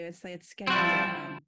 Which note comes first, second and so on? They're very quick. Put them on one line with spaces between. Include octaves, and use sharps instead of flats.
C4 F#4 G3 E4 F3